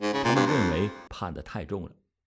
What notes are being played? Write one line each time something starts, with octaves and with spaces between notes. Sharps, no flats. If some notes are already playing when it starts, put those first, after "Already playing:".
G#2
C#3
A#2
G2
F2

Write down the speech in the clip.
他们认为判的太重了。